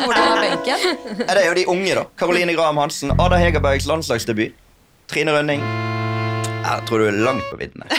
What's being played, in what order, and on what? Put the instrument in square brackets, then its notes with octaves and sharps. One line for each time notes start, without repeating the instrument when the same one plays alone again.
[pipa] C#4 E4 F4 B4
[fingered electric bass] F1
[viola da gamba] A2 F4
C#5